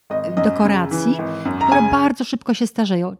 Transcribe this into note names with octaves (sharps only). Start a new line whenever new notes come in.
G#1 D#5
F#2 D#5
C#3
E3
G#1
F#2
A#5
C#3 G#5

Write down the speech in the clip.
dekoracji, które bardzo szybko się starzeją.